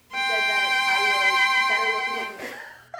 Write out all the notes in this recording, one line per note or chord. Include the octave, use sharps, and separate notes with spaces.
G5 C6